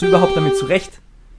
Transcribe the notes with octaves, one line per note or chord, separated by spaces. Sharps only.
G4